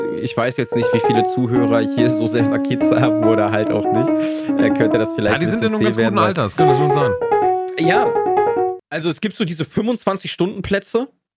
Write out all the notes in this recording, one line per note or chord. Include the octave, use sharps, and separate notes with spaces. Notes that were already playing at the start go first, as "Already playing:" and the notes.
Already playing: A#4
A#4
B4
A#4
G#4
F#4
C#4
D#4
C#4
D#4
D#4
E4
D#4
F#4
E4
D#4
C#4
C#4
C#4
D#4
E4
F#4
G#4
F#4
G#4
B4
A#4
G#4
F#4
F#4
G#4
A#4
G#4
F#4
G#4
A#4
F#4